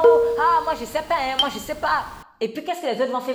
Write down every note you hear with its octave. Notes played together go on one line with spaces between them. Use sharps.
A#4
G7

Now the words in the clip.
euros Ah, moi je sais pas, hein, moi je sais pas. Et puis qu'est-ce que les autres vont faire?